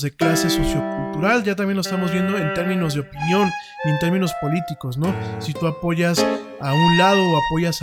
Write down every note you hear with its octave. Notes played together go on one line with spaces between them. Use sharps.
G3 E4 F5
G3
G#5
C5 A5
E5 F5
F#2 A2
C5
A3 C#4 G#4 C5 D#5
A#5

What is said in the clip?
de clase sociocultural, ya también lo estamos viendo en términos de opinión y en términos políticos, ¿no? Si tú apoyas a un lado o apoyas